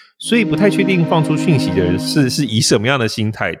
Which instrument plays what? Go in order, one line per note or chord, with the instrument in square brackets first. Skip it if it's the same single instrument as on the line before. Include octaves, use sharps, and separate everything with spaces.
[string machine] D#3 C4 D#4